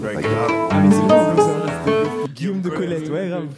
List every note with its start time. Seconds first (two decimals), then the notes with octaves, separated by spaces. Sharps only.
0.24 A2
0.48 E4
0.70 G2
0.91 A3
1.09 D#4
1.37 G#4
1.68 E2
1.87 A3
2.05 B3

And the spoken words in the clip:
pas Ouais, Guillaume grave. Ah mais c'est vrai en plus ça. hein. C'était c'était Guillaume de Colette, ouais grave.